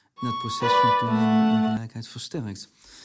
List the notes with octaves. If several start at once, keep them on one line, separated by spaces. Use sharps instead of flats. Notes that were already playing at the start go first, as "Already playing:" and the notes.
C#6
B4 D5
A3 F#5